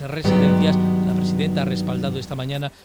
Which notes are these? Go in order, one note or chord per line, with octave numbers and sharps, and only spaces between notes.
G2 D#3 F#3 G#3 B3 G4